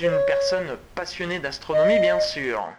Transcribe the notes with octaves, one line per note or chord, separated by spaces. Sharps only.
C5
C#5
D#5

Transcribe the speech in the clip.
une personne passionnée d'astronomie, bien sûr.